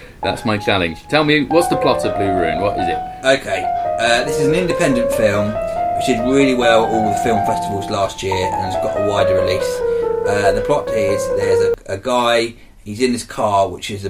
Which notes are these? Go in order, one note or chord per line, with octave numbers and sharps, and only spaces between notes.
G#5
G5
F#5
C5
C5
D5
D#5
F5
F5
E5
F5
F#5
F#5
F5
D#5
D5
A#4
A#4
B4
C5
C#5
D5
D#5
E5
F5
E5
D#5
D5
F#5
G5
F#5
F5
F#5
F5
G5
A5
A#5
A5
G#5
F#5
E5
D#5
C#5
C5
B4
A#4
A4
B4
B4
C#5
C5
B4
A#4
A#4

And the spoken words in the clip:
that's my challenge. Tell me, what's the plot of Blue Ruin? What is it? Okay, uh, this is an independent film which did really well at all the film festivals last year and has got a wider release. Uh, the plot is there's a, a guy, he's in his car, which is a